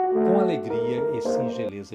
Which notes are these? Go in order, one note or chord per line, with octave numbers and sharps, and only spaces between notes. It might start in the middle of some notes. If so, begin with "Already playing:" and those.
Already playing: F#4
A3
A#4
A#4
A#3 C5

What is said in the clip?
com alegria e singeleza